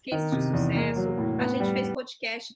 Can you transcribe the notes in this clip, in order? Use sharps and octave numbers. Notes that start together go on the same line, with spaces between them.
D#3
C3
E2
A#3
F#3
A2
B3
G3